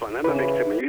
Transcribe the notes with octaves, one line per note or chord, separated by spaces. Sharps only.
C#3 E3 B4